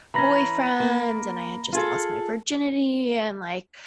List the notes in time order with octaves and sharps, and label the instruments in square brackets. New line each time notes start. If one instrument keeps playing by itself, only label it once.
[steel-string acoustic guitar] E3 C#4 [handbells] A#5 B5 A#6
[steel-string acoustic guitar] A#3
F4 G#4 A4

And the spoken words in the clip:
boyfriend and I had just lost my virginity and like